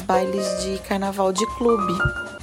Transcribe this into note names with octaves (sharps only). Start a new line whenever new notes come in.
C5
D#5
D5
C6
D6
D#6
D#6
F6
F6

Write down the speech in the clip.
bailes de carnaval de clube.